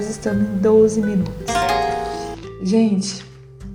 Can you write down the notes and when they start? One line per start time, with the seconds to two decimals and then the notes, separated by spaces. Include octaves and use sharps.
1.48 A#3
1.55 F4
1.62 F#3
1.69 G#4